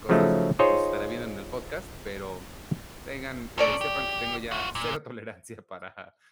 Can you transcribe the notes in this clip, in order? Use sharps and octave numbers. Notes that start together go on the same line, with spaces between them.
C#3 F3 F#3 A3 D#4
D#4 F4 G#4 C5 C#5 D#5
A#2 C#4 A4 C#5 D5
G4
F4 F#4
A#2